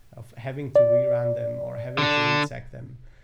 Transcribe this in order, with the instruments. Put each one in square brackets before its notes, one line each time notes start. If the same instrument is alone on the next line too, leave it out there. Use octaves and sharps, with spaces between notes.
[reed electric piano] D5
[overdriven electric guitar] D3 D4